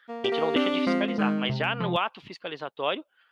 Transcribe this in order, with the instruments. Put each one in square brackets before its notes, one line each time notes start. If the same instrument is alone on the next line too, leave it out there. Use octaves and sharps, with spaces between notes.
[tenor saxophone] A#3
[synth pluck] G4
[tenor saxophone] A#3
[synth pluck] C4 [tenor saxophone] D4
[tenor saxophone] F3 [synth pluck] G#3
[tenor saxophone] F3
[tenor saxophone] D#3 [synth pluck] G#3
[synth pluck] C3
F3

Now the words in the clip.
A gente não deixa de fiscalizar, mas já no ato fiscalizatório,